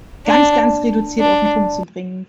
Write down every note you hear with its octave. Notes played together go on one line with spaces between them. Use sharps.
D4
D4